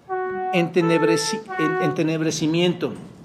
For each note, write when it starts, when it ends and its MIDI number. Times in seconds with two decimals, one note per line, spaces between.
0.10 0.63 66
0.81 1.36 69
1.51 1.92 66